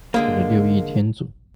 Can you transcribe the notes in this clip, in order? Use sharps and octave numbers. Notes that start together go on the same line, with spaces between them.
D3 G#3 A#3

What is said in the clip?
这个六亿天主。